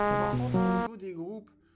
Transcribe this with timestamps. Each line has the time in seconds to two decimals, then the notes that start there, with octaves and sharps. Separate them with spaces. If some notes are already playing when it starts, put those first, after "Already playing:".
Already playing: G#3
0.11 C2
0.33 B2
0.54 F#3 A#3